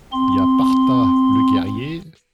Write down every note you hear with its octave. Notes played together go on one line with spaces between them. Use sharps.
C4 C6